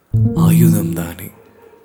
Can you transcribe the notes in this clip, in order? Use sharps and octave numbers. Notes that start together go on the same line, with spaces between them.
A2
A#3
E3